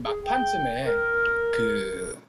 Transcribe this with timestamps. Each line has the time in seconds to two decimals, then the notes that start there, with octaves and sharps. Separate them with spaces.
0.06 G#4
0.26 G5
0.85 A#4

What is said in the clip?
막판쯤에 그